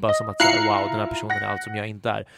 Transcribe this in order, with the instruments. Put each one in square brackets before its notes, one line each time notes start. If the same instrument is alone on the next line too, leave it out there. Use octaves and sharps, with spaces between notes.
[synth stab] D#5
[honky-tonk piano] E4 F4 A#5 [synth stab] F#6 C7 C#7
[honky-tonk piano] F#5 A#6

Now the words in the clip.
bara som att så här, wow, den här personen är allt som jag inte är.